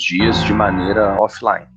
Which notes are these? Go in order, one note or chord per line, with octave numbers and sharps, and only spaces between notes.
A1 F2 F3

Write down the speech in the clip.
dias de maneira offline.